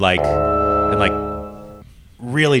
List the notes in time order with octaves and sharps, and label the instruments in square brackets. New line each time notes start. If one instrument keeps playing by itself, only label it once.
[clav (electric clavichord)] D2 [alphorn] G#2 [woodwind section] E6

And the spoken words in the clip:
like and like really